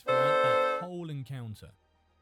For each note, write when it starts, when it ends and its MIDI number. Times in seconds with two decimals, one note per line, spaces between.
0.06 0.79 59
0.06 0.79 62
0.06 0.79 69
0.06 0.79 72